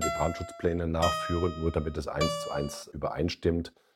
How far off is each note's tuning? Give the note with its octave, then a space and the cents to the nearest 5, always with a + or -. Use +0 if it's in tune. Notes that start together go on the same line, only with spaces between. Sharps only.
E5 +45
D#5 +15
D5 -25